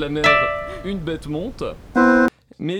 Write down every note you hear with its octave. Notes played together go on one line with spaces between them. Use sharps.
D5 E5
B3 C4 E4 B4 C5